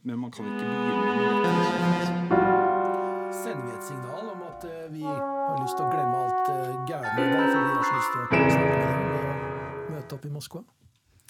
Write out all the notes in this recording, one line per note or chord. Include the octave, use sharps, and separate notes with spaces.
G#3 B3
F3
G3 F4 F#4
C#4
F#4
G5 A5 F6 A6
C#4 D4 F4 G#4 B4 C5
A#5 B5 E6 G6
C#6 E6
A#5 B5 E6 F#6 A6 C7
C6 D6 D#6
E1 F2 C#3 E3 D7 E7